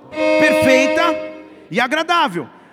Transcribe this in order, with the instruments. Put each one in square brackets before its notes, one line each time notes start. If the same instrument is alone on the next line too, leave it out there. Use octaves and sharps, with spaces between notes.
[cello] D#4 C5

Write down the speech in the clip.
perfeita e agradável.